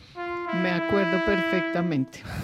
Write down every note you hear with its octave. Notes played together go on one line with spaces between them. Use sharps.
F4
E4
E4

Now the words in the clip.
Me acuerdo perfectamente.